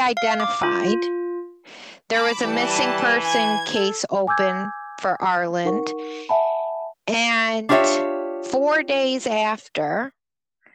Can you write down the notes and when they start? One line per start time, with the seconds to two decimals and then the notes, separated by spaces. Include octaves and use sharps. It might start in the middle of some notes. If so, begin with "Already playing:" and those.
0.17 F5
0.40 D6
0.63 F4
0.88 F4
2.13 A5 B5 D6
2.44 E3 G3 A5
3.24 G#5 G#6
3.76 A4
4.27 G#5 D6 E6 G6 G#6
5.65 D#4 A#4 F#5 C#6
6.29 E5 F#5 G#5 A5 B5
7.69 D4 F4 G4 C#5 E5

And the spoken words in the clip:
identified there was a missing person case open for arland and four days after